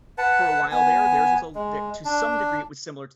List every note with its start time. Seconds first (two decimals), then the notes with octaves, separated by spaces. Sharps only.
0.18 B4 F#5 A5
0.71 B3 G#5
1.55 G#3
2.05 D4